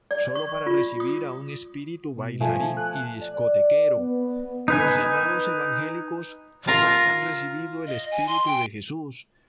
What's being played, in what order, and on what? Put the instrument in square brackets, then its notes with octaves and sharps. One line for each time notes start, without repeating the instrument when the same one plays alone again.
[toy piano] D5
C#6
F4
D#6
[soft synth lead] B2
[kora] F3 A3 [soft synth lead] G#5
[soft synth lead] F#6
[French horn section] D5
B3
[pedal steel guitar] D#4 B4 G#5
[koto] F4 A#4
[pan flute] D#5
G#5
C6
G5